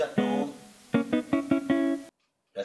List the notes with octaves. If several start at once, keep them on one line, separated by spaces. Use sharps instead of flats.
G#3 B3
A#3 C#4
B3 D#4
C#4 E4
C#4 E4
C#4 E4